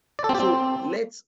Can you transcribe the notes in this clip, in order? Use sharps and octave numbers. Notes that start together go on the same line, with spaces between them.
D5
A4
C4
G4
C4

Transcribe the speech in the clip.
So let's